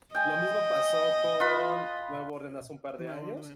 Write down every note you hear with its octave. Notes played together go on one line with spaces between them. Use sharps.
D#5 G5 G#5
F4 B4 B5